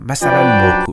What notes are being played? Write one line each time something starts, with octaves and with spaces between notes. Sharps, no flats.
F3 D4 F#4 B4 D5 G5
F#3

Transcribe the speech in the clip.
مثلا ماکو